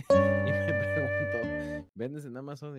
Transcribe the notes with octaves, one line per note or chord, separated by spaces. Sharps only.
G2 C#4 C#5 D5
D#2 D4